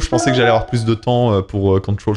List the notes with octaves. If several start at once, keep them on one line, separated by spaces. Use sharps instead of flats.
E4
F5
D#5
F#4
F#5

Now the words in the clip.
Je pensais que j'allais avoir plus de temps euh, pour euh, Control.